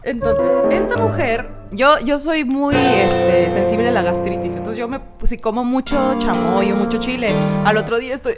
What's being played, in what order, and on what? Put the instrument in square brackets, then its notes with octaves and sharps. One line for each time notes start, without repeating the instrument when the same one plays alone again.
[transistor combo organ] D2 [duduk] C#5
[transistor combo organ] C4 F4 B4
A3 D#4 G4
G#2 D4 E5
[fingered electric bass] F#2 B2 [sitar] B3 C4 A4 [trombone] F4
[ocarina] C5
[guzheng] G2 F5 [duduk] A#3
[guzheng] F2 C4
A#4
[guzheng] D#3 A3 F4 [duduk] G3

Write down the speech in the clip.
Entonces, esta mujer, yo, yo soy muy este, sensible a la gastritis. Entonces, yo me, si como mucho chamoy o mucho chile, al otro día estoy.